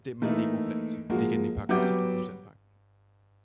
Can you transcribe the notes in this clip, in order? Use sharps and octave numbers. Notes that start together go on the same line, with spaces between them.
E3 A3 A#3 D#4 E4
F3 G#3 A#3 F#4
F#3 G3 B3 F#5 D6 G6